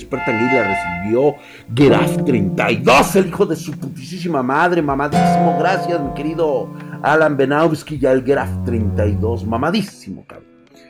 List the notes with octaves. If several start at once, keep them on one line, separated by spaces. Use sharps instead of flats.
F5 A5
D3 D#3 F3 D4
D3 F3 B4 F5 F#5
F#2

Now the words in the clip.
Spartan y la recibió Geraf32, el hijo de su putísima madre, mamadísimo. Gracias, mi querido Alan Benowski y al Geraf32, mamadísimo, cabrón.